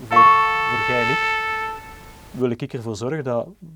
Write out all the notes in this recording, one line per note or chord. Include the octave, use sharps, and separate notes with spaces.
A4 F5 C#6